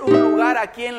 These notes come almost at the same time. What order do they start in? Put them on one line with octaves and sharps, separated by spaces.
G4 D#4 E5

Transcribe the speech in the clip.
un lugar aquí en